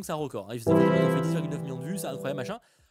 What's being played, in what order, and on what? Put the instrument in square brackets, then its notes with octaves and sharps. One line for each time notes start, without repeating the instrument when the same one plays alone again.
[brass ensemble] C3 F3 C4 E4 [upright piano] E3 G3